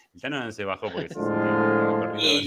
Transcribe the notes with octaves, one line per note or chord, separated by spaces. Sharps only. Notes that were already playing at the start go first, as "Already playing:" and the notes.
A2 D3 F3 G#3 F4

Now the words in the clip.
El Tano no se bajó porque se sentía mal, fue corriendo. Y